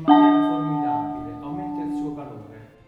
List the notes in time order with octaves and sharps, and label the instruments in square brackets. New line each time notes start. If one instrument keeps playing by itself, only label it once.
[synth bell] D4 F#5 A5